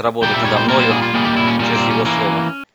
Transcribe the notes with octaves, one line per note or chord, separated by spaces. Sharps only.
A#2 G3 A#3 G5
E5
C#5
C5
A#2 G3 A#3 A#4
C5
G#4
F4
A#2 G3 A#3 G#4
G4
E4
C#4
A#2 G3 A#3 C#4
C4
C#4
E3 A#3 C#4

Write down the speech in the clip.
работать надо мною через Его Слово,